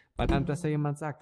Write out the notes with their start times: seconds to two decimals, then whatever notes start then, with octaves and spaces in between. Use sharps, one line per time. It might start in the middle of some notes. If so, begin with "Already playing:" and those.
0.19 D4
0.24 C#4
0.29 E4
0.34 F3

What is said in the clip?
Weil dann das ja jemand sagt.